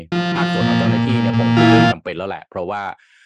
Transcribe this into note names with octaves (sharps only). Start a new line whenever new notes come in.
F3
F3
A#2
A#2
A#2
A#2
E3 F4